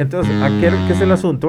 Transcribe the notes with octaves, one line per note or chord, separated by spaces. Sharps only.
G#2
F#2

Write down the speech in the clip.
Entonces, qué, ¿qué es el asunto?